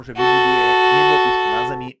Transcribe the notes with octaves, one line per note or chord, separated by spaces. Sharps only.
F#4 A4